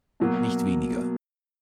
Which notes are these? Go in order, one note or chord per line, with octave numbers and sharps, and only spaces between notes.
B2 F#3 A#3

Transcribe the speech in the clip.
und nicht weniger.